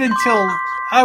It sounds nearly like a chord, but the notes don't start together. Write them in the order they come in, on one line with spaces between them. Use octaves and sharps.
G6 C6 D6 B6